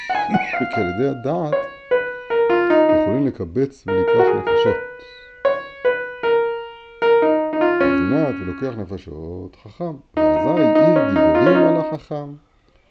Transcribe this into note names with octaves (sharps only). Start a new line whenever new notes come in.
F#5
G#5
F#5
F5
F5
C#5
B4
A#4
F4
D#4
D#4
A#4
A#4
F#4
G#4
A#4
B4
C#5
B4
A#4
A#4
D#4
D#4
F4
C#4
D#4
D#4
D#4
D#4
C#4
D#4
F4
C#4
D#4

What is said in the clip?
כי על ידי הדעת יכולים לקבץ ולקח נפשות. בבחינת ולוקח נפשות חכם, ואזי עיר גיבורים על החכם,